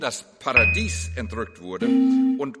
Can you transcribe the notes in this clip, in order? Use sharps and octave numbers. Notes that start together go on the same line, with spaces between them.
E2 D#7
A#3 C4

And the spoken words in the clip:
das Paradies entrückt wurde und